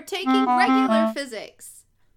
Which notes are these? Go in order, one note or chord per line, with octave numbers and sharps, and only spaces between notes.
C4
B3
C4
A3